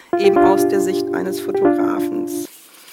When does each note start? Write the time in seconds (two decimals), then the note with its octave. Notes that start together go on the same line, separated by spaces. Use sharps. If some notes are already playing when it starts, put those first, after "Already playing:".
0.13 F4
0.24 G4
0.36 D4 F4
1.54 G4
1.65 D4 F4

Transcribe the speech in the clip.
eben aus der Sicht eines Fotografens.